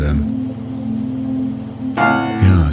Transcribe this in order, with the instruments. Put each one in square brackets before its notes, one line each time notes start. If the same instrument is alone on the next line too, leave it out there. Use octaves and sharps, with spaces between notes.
[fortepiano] C#2 F5 [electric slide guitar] A2 [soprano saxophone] F#5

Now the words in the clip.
ähm, ja,